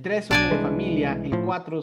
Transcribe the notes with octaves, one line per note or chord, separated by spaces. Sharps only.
B1 D4 D5 G#5
C2 E3 G#3
A2 F3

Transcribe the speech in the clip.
3 sueño de familia, el 4